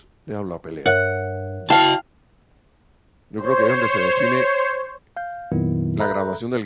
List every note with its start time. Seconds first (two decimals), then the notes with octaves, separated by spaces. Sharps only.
0.86 G2 A#4 C#5 E5 F#5
1.70 E4 F#4 F5 G5 A5
3.37 C5 C#5
5.17 F5 G6
5.52 F2 A#2 D#3 F#3 B3 E4
5.99 A4 E5 A#5 B5 F#6 G6